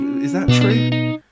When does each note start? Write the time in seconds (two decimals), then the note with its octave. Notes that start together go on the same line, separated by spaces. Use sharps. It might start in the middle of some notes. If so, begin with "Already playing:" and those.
Already playing: C#4
0.48 B2 D4
0.61 D4
0.70 D#4
0.92 D#4